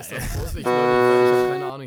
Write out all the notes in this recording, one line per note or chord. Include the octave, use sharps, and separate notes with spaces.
B2 F#4